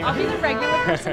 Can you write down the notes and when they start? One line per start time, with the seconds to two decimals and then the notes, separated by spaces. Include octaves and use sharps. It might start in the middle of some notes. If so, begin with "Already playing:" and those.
0.01 E3
0.16 F2
0.45 A3
0.60 B4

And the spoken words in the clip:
I'll be the regular person.